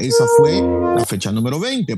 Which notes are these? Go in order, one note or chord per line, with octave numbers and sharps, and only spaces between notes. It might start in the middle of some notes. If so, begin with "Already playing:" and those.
A#4
F2
F4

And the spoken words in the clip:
Esa fue la fecha número 20.